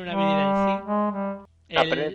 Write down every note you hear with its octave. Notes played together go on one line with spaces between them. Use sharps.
G3
G#3
G3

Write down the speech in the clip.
una habilidad en sí. El...